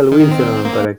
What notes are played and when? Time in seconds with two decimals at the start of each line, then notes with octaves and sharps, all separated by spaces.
0.11 D#3
0.31 C4
0.65 A#3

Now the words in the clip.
al Wilserman para